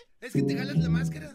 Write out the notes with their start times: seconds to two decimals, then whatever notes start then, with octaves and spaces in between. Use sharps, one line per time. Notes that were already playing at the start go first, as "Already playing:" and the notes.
0.35 C#3 G3
0.75 E2